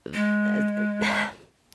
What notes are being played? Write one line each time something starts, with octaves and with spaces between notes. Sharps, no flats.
G#3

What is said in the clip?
äh,